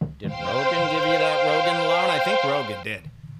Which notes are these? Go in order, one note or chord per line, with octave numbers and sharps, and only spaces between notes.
C5 F5 G5 C6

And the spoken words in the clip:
Did Rogan give you that Rogan loan? I think Rogan did.